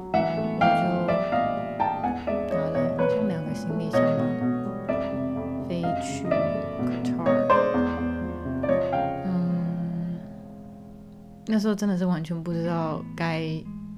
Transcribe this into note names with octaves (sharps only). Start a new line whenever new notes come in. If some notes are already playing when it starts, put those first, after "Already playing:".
Already playing: F#3
E3 E5 F#5
A3
E3 F5 G5
E3
G3 D5 E5
A#2 D#5 F5
G3
A#2 G5 A5
E2 F#5 G#5
G#3 D5 E5
G#3 C#5 D#5
B2 C#5 D#5
A#2 B4 C#5
A#2
A#2
A3
B2 C#5 D#5
B2
B2
G3
F2 D5 E5
C3
F2
C3
F#2 D#5 F5
C#3
D#5
F#2 D5 E5
A3
B2
B2
B2 C#5 D#5
G#3 C5 D5
E2
E2
F3
C3
D5
F3 C#5 D#5
C#3 F5 G5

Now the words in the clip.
我就拿了好像两个行李箱吧，飞去 Qatar。嗯，那时候真的是完全不知道该